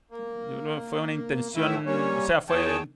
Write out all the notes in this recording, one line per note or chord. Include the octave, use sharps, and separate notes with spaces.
A#3
A2 E3 A3 E4 E5
G3 A#3 C#4 C#5
E2 E3 G#4 C#5 G5 A5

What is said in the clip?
Yo creo que fue una intención, o sea, fue